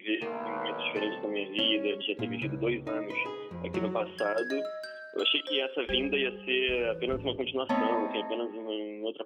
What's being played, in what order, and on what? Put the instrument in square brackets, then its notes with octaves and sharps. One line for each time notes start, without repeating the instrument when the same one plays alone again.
[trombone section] B1 [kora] D#3 A#3
[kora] G3 C4 A4
[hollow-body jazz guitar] C#4
A#2
C#2
D#4
B4
G#4
F2
F#3
[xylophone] G#6
G#6
D#5
E6
G6
E6
C5
[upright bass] G3 [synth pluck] G4 [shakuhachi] G#4 [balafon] C5
[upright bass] E3 [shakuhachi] B4
[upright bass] A2 E3 [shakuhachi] D4
[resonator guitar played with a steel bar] A3 B3 C4 D#4 C#5 D#5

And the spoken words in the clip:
vezes em momentos diferentes da minha vida, de já ter vivido dois anos aqui no passado, eu achei que essa vinda ia ser apenas uma continuação, assim, apenas uma, uma outra